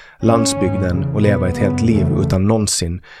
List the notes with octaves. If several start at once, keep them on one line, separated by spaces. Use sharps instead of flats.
G#2 C#4
G#2
E2 C#3
E2 B2 B3
F#2 C#3 B3
E2 C#3 A3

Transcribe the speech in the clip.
landsbygden och leva ett helt liv utan någonsin